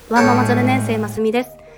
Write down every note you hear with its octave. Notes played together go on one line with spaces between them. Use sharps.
A2 G#3 C#4 G4 A4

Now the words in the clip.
ワーママ0年生ますみです、